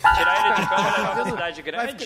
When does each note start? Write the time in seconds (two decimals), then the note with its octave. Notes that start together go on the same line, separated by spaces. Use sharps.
0.04 G#5 A5 B5 F6 F#6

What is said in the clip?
Tirar ele de campo e levar pra cidade Vai grande?